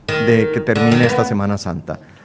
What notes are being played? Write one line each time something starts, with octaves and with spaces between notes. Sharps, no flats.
D#3
D3
D#3
A#3
B3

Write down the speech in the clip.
que termine esta Semana Santa.